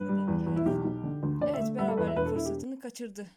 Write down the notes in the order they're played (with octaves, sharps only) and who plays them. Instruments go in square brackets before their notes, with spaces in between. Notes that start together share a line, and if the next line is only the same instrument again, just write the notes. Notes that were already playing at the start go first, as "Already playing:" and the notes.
Already playing: [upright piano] G2 B4
G3
E2
E2
E4
B1 G4
B1
D3
D2
D3 D5
E5
A3
G3 E5
A4
E2 B4
E5
E1 B4
A4
E1 E4
G4